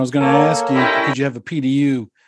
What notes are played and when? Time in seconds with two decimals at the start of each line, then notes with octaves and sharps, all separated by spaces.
0.21 A#3 C#4 A4 A#4
0.75 G3 C#4 E4 D#5 G5 A#5 C6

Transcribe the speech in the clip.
I was going to ask you, could you have a PDU